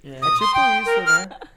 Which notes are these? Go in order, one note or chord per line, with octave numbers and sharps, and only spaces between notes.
D#6
C6
G5
A#4
F6